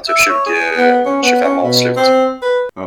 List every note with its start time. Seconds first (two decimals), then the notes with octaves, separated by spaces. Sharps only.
0.08 E5
0.29 C#5
0.46 G#4
0.77 B3
1.06 C#4
1.22 B3
1.44 C#4
1.62 B2
1.97 C4
2.42 B4